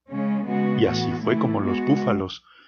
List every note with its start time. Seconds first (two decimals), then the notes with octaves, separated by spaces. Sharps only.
0.09 C#3 G#3 C#4
0.47 C#3 G#3 B3 F#4
0.86 A2 E3 B3 F#4
1.24 E3 A3 E4
1.62 G#3 B3 F#4